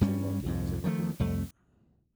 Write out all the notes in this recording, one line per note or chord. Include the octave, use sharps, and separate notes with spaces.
G2 G3 C#4
C2 F2 G#2
D#3 F3 F#3 A3
C2 F2 A3